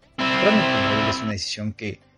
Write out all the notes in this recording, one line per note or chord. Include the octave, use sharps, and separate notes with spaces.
C4 E4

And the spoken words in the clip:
Comprar un automóvil es una decisión que